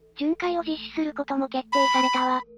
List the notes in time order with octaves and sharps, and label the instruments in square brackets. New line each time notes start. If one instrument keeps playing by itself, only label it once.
[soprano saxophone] B5